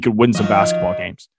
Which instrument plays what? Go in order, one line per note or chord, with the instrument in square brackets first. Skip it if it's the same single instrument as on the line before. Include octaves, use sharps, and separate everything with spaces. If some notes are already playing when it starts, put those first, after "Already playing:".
[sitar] D#3 F#4 D#5 [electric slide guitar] F3 F5